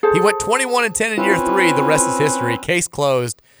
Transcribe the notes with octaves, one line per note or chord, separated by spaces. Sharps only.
G#4 A4 C5
C4 C#4 E4 F4 B4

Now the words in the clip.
He went 21 and 10 in year three. The rest is history. Case closed.